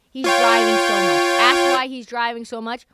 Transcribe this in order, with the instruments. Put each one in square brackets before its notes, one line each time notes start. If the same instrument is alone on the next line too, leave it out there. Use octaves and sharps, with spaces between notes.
[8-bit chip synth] F4 C#5 G5